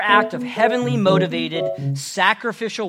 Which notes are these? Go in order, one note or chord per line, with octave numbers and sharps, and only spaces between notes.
B3 A4 E5
B3
A4 E5
C#3
E3 C#4 A4 C#5
B3
F#4 C#5 E5
C#3